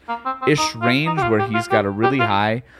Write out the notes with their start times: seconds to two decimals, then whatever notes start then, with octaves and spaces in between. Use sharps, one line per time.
0.09 A#3
0.26 C4
0.42 C4
0.58 D#4
0.82 F4
1.07 D#4
1.17 G4
1.22 F4
1.39 G4
1.55 F4
1.71 G4
2.03 G4
2.20 F4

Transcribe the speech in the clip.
ish range where he's got a really high